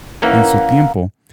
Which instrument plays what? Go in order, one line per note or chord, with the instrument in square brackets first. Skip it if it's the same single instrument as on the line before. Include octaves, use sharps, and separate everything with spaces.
[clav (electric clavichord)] E3 A#3 C#4 [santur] A#4 F5 F#5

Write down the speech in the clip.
En su tiempo,